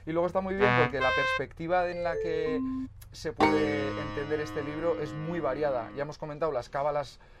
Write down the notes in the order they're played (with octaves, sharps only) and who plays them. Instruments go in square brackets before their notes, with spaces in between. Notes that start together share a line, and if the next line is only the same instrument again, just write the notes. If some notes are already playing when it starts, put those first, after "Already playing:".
[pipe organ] B2
C5
[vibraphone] C5
A4
C4
[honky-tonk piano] G#2 C#7 [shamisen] G4 A#4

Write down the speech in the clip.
Y luego está muy bien porque la perspectiva en la que se puede entender este libro es muy variada. Ya hemos comentado las cábalas